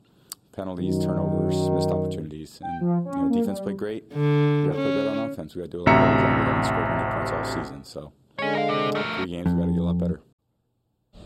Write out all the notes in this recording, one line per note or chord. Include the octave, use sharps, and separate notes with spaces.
F#2 D#3
G5
F3
C#4
A#3
G3
D3
C#4
A1 D2 C3 E5 A#5 C#7
D3 G#3 C#4 C#5
A#4 F5
C3
A3 A#4
F2